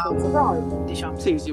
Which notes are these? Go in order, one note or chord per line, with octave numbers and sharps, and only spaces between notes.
F2 C#3 G#4